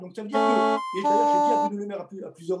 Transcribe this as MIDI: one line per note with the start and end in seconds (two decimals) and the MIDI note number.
0.33 0.76 57
0.33 0.76 61
0.77 1.01 84
1.04 1.66 62